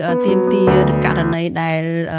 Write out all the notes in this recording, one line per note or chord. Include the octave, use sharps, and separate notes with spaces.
B3
F#3
B3
D2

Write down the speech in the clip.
ទៀមទាករណីដែល